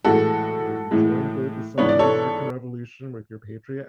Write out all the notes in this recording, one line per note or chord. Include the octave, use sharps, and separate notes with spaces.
A2 E3 G#3 F#4 A4
A2 E3 G#3
G#2 E3 B3 D4 C#5
D5
A4 C#5